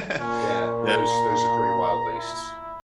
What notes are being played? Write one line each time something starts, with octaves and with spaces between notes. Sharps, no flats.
A#2 C#4
A#5
E4